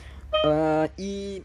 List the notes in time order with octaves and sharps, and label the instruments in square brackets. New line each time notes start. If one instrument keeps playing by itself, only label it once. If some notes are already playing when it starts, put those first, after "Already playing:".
[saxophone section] D#5